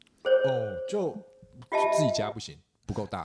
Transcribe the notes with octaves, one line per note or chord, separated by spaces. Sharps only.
G#4 C5 C#5
F4 G4 D#5 E5 A5